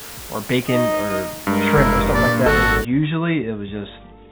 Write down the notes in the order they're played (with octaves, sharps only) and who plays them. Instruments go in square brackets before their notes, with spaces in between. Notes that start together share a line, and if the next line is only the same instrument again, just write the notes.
[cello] D#4 D#5
[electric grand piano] G2 [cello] G#3 A#4
[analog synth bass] F1 [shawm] E4
[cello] A#2 [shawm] D5
[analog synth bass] G#1 [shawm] F#4 [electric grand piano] A4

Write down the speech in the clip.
or bacon or shrimp or something like that. But usually it was just